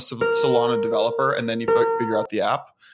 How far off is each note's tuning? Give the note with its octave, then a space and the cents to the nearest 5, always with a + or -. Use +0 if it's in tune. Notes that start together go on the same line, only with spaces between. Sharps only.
A#4 -10
A#4 -35